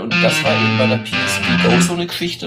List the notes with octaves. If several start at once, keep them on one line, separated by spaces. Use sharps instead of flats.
F3
D#3
A2
G2
G2
F2
F2
F2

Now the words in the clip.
Und das war eben bei der PSP Go so eine Geschichte.